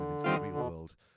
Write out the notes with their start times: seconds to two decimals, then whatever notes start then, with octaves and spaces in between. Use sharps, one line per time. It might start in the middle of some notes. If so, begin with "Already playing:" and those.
Already playing: D3
0.24 D#3 G3 C4 F4
0.56 B2